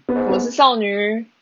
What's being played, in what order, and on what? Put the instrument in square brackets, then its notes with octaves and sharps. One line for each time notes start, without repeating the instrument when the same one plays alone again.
[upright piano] B3
[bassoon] G#2
[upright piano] B3